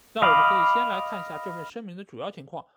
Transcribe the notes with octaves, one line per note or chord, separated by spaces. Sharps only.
D#5 F5 B5 D6